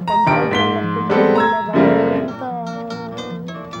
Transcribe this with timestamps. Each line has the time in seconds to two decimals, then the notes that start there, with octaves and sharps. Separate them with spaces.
0.08 A#5
0.27 D#1 G2 G4 D7
0.51 G#2 B6 G7
1.09 G3 G#3 B3 C4 G4 A4
1.35 A#5 E6 G#6
1.73 F#2 C#3 F3 G3 A3 A#3